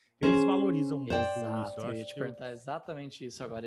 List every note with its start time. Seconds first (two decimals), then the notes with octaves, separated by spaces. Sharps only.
0.23 C#4 G#4 C5
1.10 C5 D5 G5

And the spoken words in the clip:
eles valorizam muito Exato, isso. Eu, eu ia te perguntar eu... exatamente isso agora.